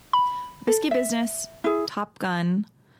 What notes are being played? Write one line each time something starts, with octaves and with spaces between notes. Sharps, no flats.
B5
A4
E5
E4 G#4